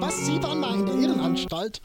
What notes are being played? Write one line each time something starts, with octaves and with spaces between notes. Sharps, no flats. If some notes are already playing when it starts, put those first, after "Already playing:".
Already playing: F#3
A4
C#3 A#4
F#3
G3
C4
F#3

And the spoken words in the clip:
Was, Sie waren mal in der Irrenanstalt?